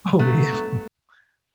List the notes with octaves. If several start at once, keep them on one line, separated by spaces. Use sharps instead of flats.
G2 F#3 A3 B3 F#6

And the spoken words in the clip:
over here.